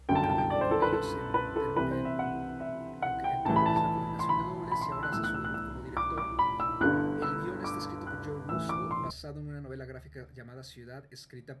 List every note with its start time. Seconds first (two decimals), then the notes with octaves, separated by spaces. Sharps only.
0.09 G1 F#2 D3 G5
0.15 A5
0.23 G5
0.30 A5
0.38 G5
0.50 D5
0.61 C5
0.71 A4
0.82 B4
0.93 A4
1.34 B4
1.56 A4
1.76 C2 C3 E3 B4
1.91 C5
2.05 E5
2.19 F#5
2.60 E5
3.02 F#5
3.24 G5
3.45 A1 A2 E3 A5
3.56 B5
3.66 A5
3.76 A5
4.19 C6
4.29 B5
4.71 B5
4.81 C6
4.92 E6
5.03 F#6
5.12 B1 A2 E3 E6
5.24 F#6
5.34 E6
5.44 F#6
5.54 E6
5.97 D6
6.18 D6
6.39 B5
6.60 E6
6.81 G1 G2 D3 F#6
7.22 E6
7.64 D6
8.07 F#6
8.49 A1 A2 E3 E6
8.69 D6
8.91 C6